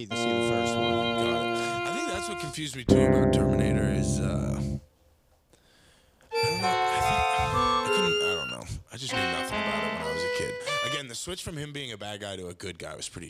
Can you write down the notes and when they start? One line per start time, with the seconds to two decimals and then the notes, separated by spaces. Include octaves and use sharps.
0.12 A#2 F4
2.89 C#2 G2 C3
6.32 A#4 A5 D7
6.62 F#4 A4 C5 F#5
7.02 F5 D#6
7.53 B3 C#6 D6
7.87 G#4 F6
9.09 C4 F#4
9.50 G#3 A3
10.02 B4
10.67 D5